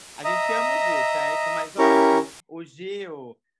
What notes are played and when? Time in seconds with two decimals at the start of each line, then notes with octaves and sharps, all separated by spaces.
0.24 D#5 E5 A#5 D#6
1.79 C#4 E4 G4 A#4 A#5 C#6